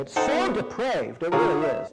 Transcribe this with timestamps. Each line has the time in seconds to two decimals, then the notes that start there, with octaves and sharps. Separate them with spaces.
0.16 D#4 A4 C5 F#5 G5 A5
0.33 B3
1.32 D3 C#4 F4 F#4 G#4 A#4
1.62 E5